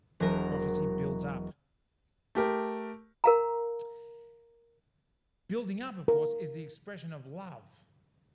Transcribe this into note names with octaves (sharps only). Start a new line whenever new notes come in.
E1 F#3 A#4 A#5
A3 G4 A#4
A#4 F5 A#5
A#4